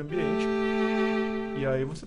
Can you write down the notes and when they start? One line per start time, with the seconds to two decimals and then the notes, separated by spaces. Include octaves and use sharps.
0.11 A3 G4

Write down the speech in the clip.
ambiente. E aí você